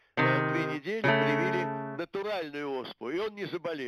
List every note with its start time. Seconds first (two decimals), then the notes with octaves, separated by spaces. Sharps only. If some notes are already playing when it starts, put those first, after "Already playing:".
0.17 C3 D#3
1.04 C#3 A3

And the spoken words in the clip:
э, две недели привили натуральную оспу, и он не заболел.